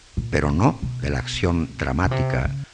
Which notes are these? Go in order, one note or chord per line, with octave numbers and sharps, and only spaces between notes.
A#2
B2
B2
C3
C#3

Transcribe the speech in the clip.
pero no de la acción dramática